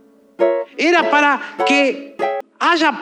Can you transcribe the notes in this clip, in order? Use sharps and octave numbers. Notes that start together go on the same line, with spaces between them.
F4 A#4 C#5 E5
A4 C#5 E5
A4 C#5 F#5 B5
G#4 C#5 E5 G5